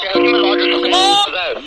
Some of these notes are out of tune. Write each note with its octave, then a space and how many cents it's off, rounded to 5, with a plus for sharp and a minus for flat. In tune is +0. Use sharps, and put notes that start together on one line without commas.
D4 -15 F4 +0 B4 +0